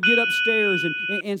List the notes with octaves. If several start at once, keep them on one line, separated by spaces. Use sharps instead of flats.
F#6 D#7 F#7